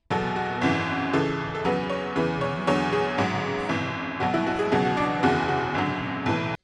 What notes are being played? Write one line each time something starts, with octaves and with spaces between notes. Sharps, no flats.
E2 B2 F#3 A4
F#4
G#1 F#2 E3
C#2 C#3 E3 A4
A4
E2 C#3 F#3 B4
C#5
E2 C#3 E3 B4
C#5
E2 D3 F#3 C#5
G#4
A1 G#2 F#3
G#1 F#2 E3
B1 B2 F#3 F#4
E4
F#4
G#4
C#2 B2 F#3 G#4
F#4
D4
F#1 E2 C#3 E3 F#4
F#4
G#1 F#2 D3 F#3
B1 A2 E3